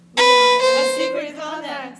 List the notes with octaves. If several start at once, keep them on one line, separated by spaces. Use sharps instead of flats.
B4
C5